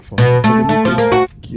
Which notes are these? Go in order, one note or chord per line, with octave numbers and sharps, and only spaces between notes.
B2
A3
A3
F3
A#3
F#4